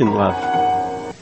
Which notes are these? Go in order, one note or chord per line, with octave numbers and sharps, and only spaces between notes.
B5
G#1 F#2 D#3 A#5
G#5
F#5
F#5
G#1 F#2 D#3 F#5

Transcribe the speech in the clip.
in love.